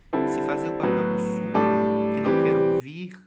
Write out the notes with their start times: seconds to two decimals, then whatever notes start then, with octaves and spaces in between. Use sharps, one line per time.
0.13 D3 G3 C4 E4 A4
0.83 A2 F#3 B3 F#4 B4
1.54 A2 G3 D4 A4 D5
2.25 E3 G3 C4 G4